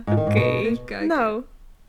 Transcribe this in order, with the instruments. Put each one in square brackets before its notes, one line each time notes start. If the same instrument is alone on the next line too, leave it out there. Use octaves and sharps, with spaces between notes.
[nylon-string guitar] G#2
D#3
G#2
B2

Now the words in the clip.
Oké. Nou,